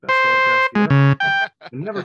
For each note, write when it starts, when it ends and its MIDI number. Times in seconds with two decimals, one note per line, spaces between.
0.09 0.67 72
0.75 0.85 56
0.90 1.13 49
1.20 1.44 79